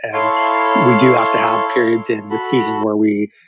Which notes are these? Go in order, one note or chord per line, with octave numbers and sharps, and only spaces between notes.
E4 A4 C#5 F5 C6
F#4 A4 B5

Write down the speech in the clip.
And we do have to have periods in the season where we